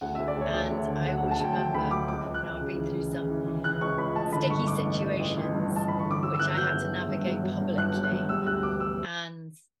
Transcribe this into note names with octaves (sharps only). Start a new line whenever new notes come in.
D2 F#5
D2 E5
D5
D2 C#5
D2 E5
D2
D3
D2 F#5
F#5
D2
A5
D2 G5
A5
F#3 G5
D2 B5
F#3 D6
C#2 D6
C#2
F#6
C#2
C#3
E3
C#3
C#3
E3
E3
C#3 F#6
C#2 C#6
C#2 B5
A1 A5
D3 B5
G2 C#6
A1 D6
A1
A1
A1
A1
G2
A1
A5
A1 B5
C#6
D3
D6
F#3 E6
E6
G1 F#6
F#3 G6
G1
G1
G2
F#3
F#3
G2
G1 F#6
F#3
F#6
F#3
G3 E6
D2 F#6
E1 D6
E6